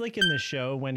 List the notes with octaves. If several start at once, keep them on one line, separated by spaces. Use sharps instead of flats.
G6